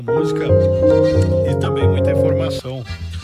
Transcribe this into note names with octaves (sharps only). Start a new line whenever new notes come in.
A#4
D#3 G#4
F#2 C5
D#3 C5
A#4
C5
F#2 A#4
C5
C#3 A#4
G#4
F#2 A#4
C5
C#5
C#3 C5